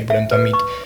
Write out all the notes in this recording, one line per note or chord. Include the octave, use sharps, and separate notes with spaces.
E5
B4
C#6